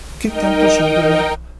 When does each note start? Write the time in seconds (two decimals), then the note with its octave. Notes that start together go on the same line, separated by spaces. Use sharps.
0.24 D#4 A#4 D#5 G5